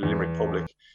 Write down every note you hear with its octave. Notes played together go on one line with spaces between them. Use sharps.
E2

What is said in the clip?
a Limerick public.